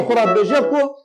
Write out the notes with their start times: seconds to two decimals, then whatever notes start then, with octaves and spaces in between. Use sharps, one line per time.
0.08 A#2
0.25 F#3 E5
0.49 E5
0.60 E3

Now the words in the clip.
خورد بجه کو